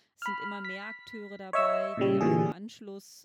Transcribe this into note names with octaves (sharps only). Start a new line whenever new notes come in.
B5 F6
B6
C#5 D#5 E5 C#6 E6
A#2 C#3 G3
A#2 D3 E3 G#4